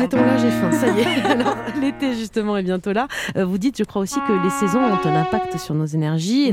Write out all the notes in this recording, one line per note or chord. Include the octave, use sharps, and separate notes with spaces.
A#2 D#4
C#4
F#4